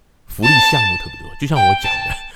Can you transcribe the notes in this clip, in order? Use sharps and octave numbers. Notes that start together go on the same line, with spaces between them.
A5
G5
A5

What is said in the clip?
福利项目特别多。就像我讲的，